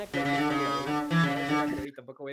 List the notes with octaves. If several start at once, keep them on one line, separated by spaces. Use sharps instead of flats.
C#3
C#3
D3
C#3
D3
E3
C#3
C#3
D3